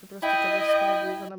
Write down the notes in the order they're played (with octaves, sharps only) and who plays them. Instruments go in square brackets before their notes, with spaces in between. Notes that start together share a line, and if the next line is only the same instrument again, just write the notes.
[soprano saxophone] E4 [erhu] D#5 [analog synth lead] G5